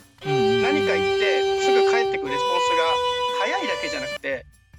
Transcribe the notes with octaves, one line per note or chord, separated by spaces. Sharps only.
G4
G4
B4
D5